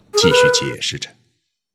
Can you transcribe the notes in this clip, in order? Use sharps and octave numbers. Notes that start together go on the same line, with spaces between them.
G#4
A#4
B4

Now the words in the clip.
继续解释着。